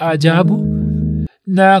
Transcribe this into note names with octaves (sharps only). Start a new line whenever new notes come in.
D#3
D#3
G#3
D#2
D#2
D#2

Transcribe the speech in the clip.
ajabu na